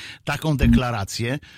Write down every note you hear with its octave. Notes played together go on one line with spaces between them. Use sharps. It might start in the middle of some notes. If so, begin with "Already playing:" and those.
A#2